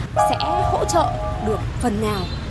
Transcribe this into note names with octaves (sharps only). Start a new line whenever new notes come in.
D#5 F5 F#5 G#5 D6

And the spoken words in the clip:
sẽ hỗ trợ được phần nào